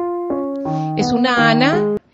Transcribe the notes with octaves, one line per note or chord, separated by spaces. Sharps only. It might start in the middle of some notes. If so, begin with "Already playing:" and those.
Already playing: F4
C#4
D#3
B3
D#3
G#3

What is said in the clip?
es una Ana